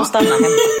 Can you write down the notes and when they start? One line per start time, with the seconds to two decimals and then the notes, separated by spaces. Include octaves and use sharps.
0.18 A4